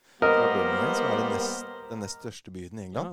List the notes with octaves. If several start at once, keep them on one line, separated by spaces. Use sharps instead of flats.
G3 A#3 B3 A#4 C5 D#5